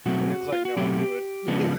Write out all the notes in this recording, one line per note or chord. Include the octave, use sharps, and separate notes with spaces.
B2 F#3 A3 C4 F#4
F4
F#4
B2 F#3 A3 C4 G4
C#3 F3 G#3 B3 D4